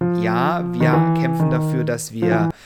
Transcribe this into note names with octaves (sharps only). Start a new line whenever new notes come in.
F3
D#3
E3
D#3
F3
E3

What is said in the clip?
ja, wir kämpfen dafür, dass wir